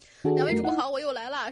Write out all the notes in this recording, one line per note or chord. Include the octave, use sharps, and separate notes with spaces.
D#3 D4 F#4 G#4 A4
A3 F#4 A#4 C7
D#4 E4 F#5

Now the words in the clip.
两位主播好，我又来了。